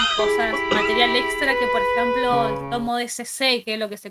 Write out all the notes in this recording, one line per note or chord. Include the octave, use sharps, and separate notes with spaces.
E4 G4 G#4 B5
B4
C#3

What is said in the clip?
cosas, material extra que, por ejemplo, el tomo de CC, que es lo que se